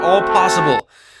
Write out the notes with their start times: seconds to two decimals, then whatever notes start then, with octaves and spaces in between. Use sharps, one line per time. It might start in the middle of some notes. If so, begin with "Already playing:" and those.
Already playing: A3 C4 F#4
0.30 A4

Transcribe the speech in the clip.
all possible,